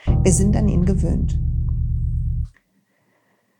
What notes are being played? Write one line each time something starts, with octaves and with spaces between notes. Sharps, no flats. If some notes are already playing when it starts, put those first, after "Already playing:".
D#1 C#2 A#2 D#3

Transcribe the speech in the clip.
Wir sind an ihn gewöhnt.